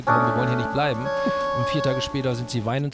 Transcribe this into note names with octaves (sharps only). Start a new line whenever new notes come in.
A3 C#4 D4 D#6
C#5